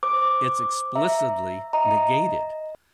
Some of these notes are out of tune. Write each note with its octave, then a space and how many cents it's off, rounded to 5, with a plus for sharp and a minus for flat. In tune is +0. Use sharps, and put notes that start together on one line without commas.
C5 +0 D6 +0
E5 +0 A#5 +0
D#5 +0 A#5 +0